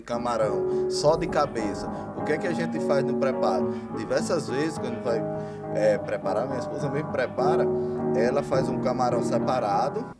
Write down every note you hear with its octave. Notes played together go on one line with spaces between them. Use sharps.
D2
C#3 F#3
D2
C#3 F#3
G#1
G2 E3 G#3 C4
G#1
G2 E3 G#3 C4
A#2
F#3 A#3 C#4
A#2
F#3 A#3 C#4
A2
E3 A3
A2
E3 A3
G#2
D#3 G#3
G#2
D#3 G#3
G1
G2 E3 G#3
G1
G2 E3 G#3
G#1
F#2 D#3 F#3 A#3
G#1
F#2 D#3 F#3 A#3
D2
C3 F3 A#3 D#4
D2
C3 F3 A#3 D#4
G2
E3 G3